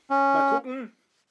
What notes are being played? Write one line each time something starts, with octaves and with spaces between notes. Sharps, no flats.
C#4